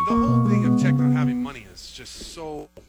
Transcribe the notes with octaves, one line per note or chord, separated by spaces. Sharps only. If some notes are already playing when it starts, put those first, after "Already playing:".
Already playing: C#6
A#3
B2
G#3
B3
C#3
B3